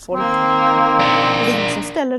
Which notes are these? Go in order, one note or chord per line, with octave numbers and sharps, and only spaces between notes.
D#3 A#3 C4
D4 A#4